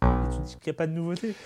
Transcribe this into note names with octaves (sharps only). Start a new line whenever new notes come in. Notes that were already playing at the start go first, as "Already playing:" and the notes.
B1